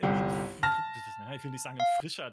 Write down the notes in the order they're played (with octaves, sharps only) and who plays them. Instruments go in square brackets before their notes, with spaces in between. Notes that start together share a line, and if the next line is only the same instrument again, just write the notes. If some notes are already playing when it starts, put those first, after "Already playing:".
[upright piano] G1 C2 G4
A5 F6 A#6
[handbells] F5